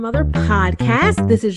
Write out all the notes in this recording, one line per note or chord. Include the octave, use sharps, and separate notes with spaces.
D2
E2
B2
F2
G2